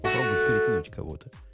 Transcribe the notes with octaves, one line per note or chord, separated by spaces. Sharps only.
A3 F#4